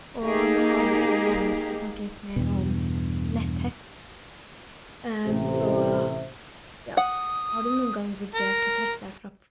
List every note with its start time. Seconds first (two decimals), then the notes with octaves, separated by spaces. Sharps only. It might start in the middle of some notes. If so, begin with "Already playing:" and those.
0.22 A#3 D#4 G4 G#4
2.36 E2 G2 B2
5.25 A1 C3
6.97 F#5 D#6
8.35 A#4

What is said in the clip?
og nå har vi gjerne lyst til å snakke litt mer om netthets. Um, så ja, har du noen gang vurdert å trekke deg fra,